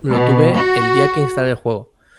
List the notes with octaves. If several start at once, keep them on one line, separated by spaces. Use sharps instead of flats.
B2
F#4